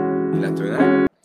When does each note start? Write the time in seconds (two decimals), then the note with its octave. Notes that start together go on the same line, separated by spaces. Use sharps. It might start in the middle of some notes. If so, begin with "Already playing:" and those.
Already playing: E3 G#3 C#4 F#4
0.33 E3
0.78 G#3 C#4 F#4